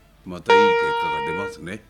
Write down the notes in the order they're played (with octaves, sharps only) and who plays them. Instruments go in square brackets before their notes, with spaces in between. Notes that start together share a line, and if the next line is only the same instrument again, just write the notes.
[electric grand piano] A#4